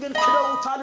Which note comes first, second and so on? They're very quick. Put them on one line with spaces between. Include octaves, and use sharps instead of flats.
D#5 B5 D#6